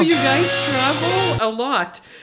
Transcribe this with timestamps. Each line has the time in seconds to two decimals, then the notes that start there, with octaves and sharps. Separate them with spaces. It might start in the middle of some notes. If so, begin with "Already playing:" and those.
0.12 A#2 F#3 C#4 F4 F5
0.43 C#5
0.72 C5
1.03 A#4
1.10 C5
1.17 A#4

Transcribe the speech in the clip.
you guys travel a lot.